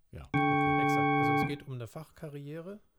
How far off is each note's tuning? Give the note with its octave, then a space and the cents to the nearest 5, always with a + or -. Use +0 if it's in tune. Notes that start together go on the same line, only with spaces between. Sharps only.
D3 -30 G5 +0 C#6 +0